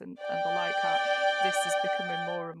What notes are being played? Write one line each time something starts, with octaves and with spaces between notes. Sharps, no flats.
D5 G5